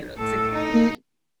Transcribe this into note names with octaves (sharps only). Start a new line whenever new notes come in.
A2 A4
D#4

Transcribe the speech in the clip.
là, tu sais.